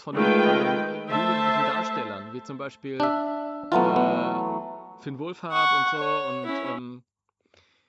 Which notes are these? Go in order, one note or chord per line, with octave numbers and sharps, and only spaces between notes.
D#3 G#3 A3 F4 B4 G5
A3 C5 E5 A5
D4 E5
E3 F#3 A3 B3 F4
B3
F#5 C#6
C#5
C#4 E4